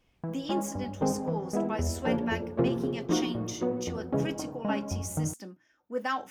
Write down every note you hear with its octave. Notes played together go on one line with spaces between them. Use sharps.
E3
G#3 C#4
G2
D#3 G#3 C4
E3
G#3 B3 E4
E2
C#3 F3 A#3 D4
F2
C3 F3 A#3 C#4
C#3
F3 A#3 D#4 F#4
A#2
F#3 B3
F2
C#3 E3 G#3 C#4
D#3
G#3 C#4
F#2
D#3